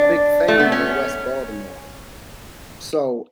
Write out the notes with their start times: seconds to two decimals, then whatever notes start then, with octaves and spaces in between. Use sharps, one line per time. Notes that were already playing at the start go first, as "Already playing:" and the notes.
Already playing: D4
0.48 A3
0.59 B3
0.72 C#4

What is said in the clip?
big family in West Baltimore. So